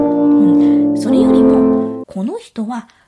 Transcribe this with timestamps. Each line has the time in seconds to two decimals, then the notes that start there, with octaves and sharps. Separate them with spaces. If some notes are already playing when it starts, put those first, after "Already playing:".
Already playing: A#2 F3 A#3 D4
0.28 A2 F3
1.07 A2 F3 A3 C4